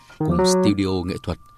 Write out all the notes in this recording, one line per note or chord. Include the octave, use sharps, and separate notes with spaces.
D#3
F3
F#3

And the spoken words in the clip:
cùng studio nghệ thuật